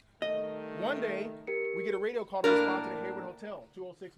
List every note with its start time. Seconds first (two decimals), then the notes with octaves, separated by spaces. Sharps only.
0.22 D#3 G3 A3 D#5
1.47 G4 A#4 C#7
2.44 A2 A#3 D4 A#4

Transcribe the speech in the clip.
One day, we get a radio call to respond to the Hayward Hotel, 206